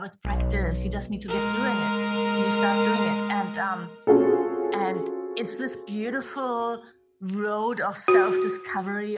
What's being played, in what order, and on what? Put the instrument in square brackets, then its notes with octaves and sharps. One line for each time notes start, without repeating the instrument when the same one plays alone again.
[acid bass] B1
[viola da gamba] G#3 A#4
[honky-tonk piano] C4 C#4 F4 F#4 G#4 A4
[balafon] F#4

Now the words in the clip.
with practice. You just need to get doing it. You start doing it. And, um, and it's this beautiful road of self discovery,